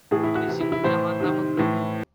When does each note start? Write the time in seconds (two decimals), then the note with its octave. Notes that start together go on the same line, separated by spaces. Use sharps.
0.11 A2 E3 G#4
0.24 E4
0.35 F#4
0.48 C3 E3
0.61 E4
0.72 E4
0.84 A2 E3 C5
1.20 C3 D#3
1.57 A2 E3